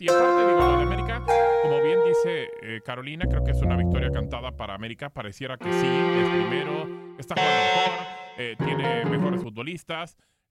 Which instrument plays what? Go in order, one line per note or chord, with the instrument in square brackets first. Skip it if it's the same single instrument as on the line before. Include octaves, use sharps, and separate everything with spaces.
[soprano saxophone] F4 [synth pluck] C5 E6
[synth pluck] B1 F#5 C#6
[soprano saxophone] A#4 [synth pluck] F5 G5 G#5
[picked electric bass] B1
F2
C#2
[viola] F3 G4
[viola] A4 C5 [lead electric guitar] C#5 F#5
[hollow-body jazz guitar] D3 E3 C#4 F#4 G#4 A#4
A#4 F5 A#5
D3 E3 F#3 C#4 G#4
F#3 F4